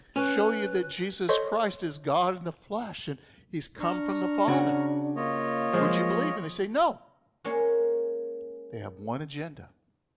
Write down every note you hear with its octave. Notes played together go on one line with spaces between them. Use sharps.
C#4 B4
A4 C5 C#5 D#5 C6 C#6
D4 A#5 C#6 F6
C#3 F#4
A#3 F4 C#5 D#5
F3 G#3
G#3 A#3 C#4 A#4 C#5